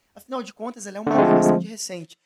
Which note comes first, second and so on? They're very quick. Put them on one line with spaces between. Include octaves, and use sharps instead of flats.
D3 A3 C4 G#3 F3